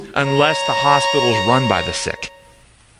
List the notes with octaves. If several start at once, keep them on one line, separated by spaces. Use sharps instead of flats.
C#5 A#5